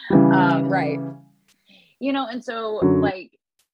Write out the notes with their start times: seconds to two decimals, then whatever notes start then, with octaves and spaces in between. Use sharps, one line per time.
0.10 C#3 E3 G3
2.82 F#2 D3 F#3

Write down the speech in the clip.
Um right. you know and so like